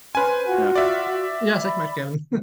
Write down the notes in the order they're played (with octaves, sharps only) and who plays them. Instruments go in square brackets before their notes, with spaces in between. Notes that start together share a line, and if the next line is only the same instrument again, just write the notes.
[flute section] C#4 C6 F6 [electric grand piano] B4 G#5
[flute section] C5
F4 F#4 F#5
[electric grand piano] D5 E5
[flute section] B5